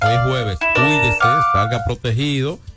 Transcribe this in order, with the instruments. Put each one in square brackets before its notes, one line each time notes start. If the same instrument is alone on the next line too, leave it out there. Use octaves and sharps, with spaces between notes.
[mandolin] D5 F5
[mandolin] E4 [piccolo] E7
[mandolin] D4 A#4 D5
[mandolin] F5 F#5 [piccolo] D6